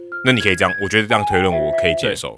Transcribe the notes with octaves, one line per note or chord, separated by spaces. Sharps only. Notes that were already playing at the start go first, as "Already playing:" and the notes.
Already playing: F4 C5
F6
G#6
G#6
G#5
G#5
G5
F4 C5 E5
E5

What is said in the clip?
那你可以这样，我觉得这样推论我可以接受。